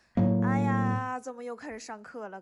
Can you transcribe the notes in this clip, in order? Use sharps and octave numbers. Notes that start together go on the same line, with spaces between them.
A2 F#3 A#3